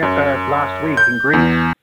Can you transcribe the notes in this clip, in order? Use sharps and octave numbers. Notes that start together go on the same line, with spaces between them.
F#2
G6
E2